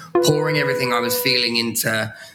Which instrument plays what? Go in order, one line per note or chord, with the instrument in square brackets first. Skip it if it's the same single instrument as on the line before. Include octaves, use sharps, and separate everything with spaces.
[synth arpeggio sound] F4 [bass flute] B4